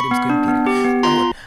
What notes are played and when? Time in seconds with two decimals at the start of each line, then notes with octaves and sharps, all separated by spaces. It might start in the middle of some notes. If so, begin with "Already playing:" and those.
Already playing: B5 C#6
0.11 B3
0.30 D4
0.48 B3
0.66 G4
0.84 B3
1.03 F4 A#5 C6